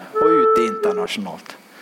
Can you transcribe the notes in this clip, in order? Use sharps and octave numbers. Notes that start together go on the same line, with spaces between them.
A4
G#4